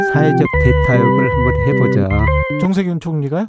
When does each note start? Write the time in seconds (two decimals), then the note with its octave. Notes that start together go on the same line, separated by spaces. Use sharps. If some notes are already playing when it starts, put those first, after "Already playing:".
Already playing: G4 G5
0.14 C3 F3
0.45 C6
0.53 D2 B4 B5
0.93 C3 G3
1.32 D2
1.72 C3 G3
2.11 D2 C6
2.19 B5
2.27 C5 C6
2.50 D3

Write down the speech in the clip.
사회적 대타협을 한번 해보자. 정세균 총리가?